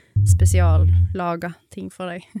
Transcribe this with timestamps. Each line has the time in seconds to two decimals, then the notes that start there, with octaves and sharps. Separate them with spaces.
0.16 G#2
0.28 F2
0.40 F2
0.51 F2